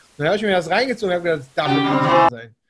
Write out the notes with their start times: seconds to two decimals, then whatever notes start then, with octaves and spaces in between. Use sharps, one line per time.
1.65 C#3 G4
1.84 D3 G3 C4
2.05 E3 A3 C5